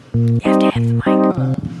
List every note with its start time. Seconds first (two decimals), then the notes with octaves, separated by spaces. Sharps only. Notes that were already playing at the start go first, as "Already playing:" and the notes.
0.14 A#2
0.45 G3 C4 D#4
0.76 A#2
1.06 G3 C4 D#4
1.37 C3